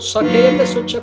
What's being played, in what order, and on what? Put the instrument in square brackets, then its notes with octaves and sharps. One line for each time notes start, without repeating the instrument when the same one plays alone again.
[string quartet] G#2 F#3 A#3 F4 B4 [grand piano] D#3
[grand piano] D#3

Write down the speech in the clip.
Só que aí a pessoa tinha